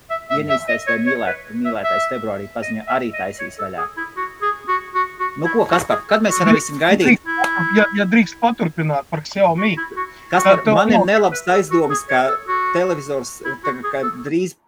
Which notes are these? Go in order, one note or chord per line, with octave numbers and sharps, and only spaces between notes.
E5
E5
E5
D#5
C#5
C#5
B4
E5
E5
D#5
E5
D#5
C#5
A4
G#4
E4
F#4
G#4
F#4
F#4
F#4
E4
F#4
G#4
A4
F#4
E4
F#4
E4
F#4
F#4
E5
B4
A4
F#4
G#4
C#5
A4
F#4
E4
F#4
G#4
A4